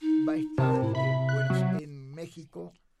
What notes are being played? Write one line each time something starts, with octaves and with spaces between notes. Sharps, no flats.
D#4
C3 A#4 A5
A2 E4
C3 E5 B5
F#6
C3 F#3